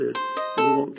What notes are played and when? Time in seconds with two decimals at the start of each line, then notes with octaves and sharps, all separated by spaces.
0.15 C5
0.37 D#5
0.58 A4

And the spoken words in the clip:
is. And we won't